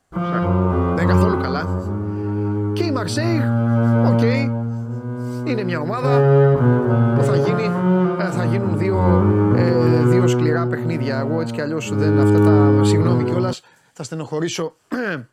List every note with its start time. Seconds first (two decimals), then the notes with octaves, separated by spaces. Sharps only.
0.14 F3
0.42 F#2
0.71 F2
1.02 F#2
1.31 F2
1.60 F#2
1.89 G#2
3.07 A#2
4.83 B2
6.00 C#3
6.59 B2
6.88 A#2
7.17 C#3
7.46 F3
7.75 F#3
8.04 F3
8.34 A#2
8.63 G#2
8.92 F#2
9.21 G#2
9.51 B2
10.68 A#2
11.85 G#2
13.02 B2